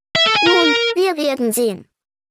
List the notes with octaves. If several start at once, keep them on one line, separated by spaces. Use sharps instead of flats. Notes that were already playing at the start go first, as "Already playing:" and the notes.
E5
A4
G#5
A#4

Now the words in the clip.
Nun, wir werden sehen.